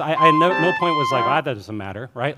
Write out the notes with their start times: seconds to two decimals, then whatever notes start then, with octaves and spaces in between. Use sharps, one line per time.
0.17 C6
0.47 G3 C4 G4 A5
0.79 C6
1.11 G3 F4